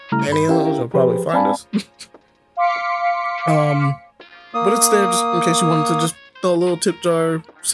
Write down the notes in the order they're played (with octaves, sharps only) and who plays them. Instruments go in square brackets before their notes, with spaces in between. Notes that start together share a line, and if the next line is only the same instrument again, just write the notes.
[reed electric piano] C#3 G3 A3 E4 A#5 F6
G2 B5
C#4 E4 G4 A#4 F5 G5
F3 G4 G#4 B4 C5
C4 D5 F5 G#5 A5 B5
[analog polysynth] F5 C6 D6 B6 C#7
[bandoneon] A#3 D#6